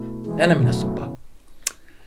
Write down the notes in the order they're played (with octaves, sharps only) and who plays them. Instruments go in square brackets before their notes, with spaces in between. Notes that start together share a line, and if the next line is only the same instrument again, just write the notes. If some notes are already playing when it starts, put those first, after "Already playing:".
Already playing: [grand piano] B2 A3 E4
[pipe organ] E3 G#3
[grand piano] F#2 C#3 E3 B3 [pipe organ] F#3 A3